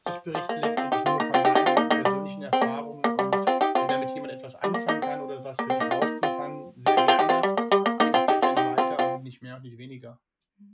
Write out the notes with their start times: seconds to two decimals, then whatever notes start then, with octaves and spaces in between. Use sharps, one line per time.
0.06 F3
0.35 F3
0.49 A#3
0.63 A#3 D#4
0.77 C4 F4
0.92 D#4 G4
1.06 C4 F4
1.20 A#3 D#4
1.34 C4 F4
1.45 D#4 G4
1.55 D#4 G4
1.66 C4 F4
1.77 A#3 D#4
1.90 A#3 D#4
2.05 G3
2.53 C4
2.62 A#3
3.04 A#3
3.19 G3
3.33 G3
3.47 C4 F4
3.61 D#4 G4
3.75 C4 F4
3.89 C4
4.64 G3
4.74 A#3
4.88 A#3 D#4
5.02 C4
5.59 A#3
5.70 C4
5.80 A#3 D#4
5.91 C4 F4
6.02 A#3 D#4
6.23 C4 F4
6.86 D#4 G4
6.97 C4 F4
7.08 C4 F4
7.19 D#4 G4
7.29 C4 F4
7.43 G3
7.57 A#3
7.72 G3
7.86 A#3
8.00 A#3 D#4
8.14 C4 F4
8.28 D#4 G4
8.42 C4 F4
8.57 D#4 G4
8.78 C4 F4
8.99 C4 F4